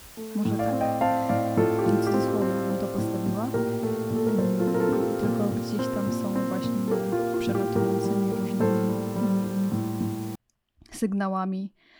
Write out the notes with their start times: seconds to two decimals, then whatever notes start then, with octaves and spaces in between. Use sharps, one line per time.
0.17 A3
0.45 A2
0.59 D5 F5
0.73 C4
0.81 D#5 G5
1.01 C4 F5 A5
1.29 A2 D5 F5
1.57 A2 F4 A4
1.79 G4
1.85 A2 F4
2.07 G4
2.14 C4
2.28 G4
2.42 C4
2.70 C4
2.98 A2
3.26 A2
3.54 A#2 G4 A#4
3.83 A3
4.10 A#2
4.16 A4
4.26 A#4
4.38 A#2 A4 C5
4.59 F4 A4
4.67 C4
4.74 A#4
4.80 F4 A4
4.93 C4 G4
5.01 F4
5.23 A#2
5.51 A#2
5.79 C4
6.07 A#2
6.36 C4
6.64 A#2
6.88 A4
6.91 A#3 G4
7.12 F4
7.19 A#3
7.34 F4
7.47 A2
7.55 G4
7.76 A2 G4 A#4
8.04 G3
8.32 A#3
8.60 A2 A4 C5
8.88 G3
9.16 G3
9.44 G3
9.72 A2
10.01 A2